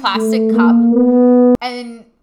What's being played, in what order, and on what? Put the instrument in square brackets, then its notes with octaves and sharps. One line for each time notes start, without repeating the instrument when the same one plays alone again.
[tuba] A3
A#3
B3